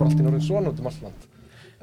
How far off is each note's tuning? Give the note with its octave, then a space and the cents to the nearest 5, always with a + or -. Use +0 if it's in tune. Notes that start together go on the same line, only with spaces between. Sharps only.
D#3 +5 D4 +0